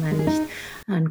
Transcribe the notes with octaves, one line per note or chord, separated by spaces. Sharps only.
G#3
G#4
D#4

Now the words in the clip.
man nicht einen